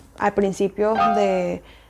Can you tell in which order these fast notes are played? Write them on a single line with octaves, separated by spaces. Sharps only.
G5 F5 D#6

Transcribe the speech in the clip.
a principios de,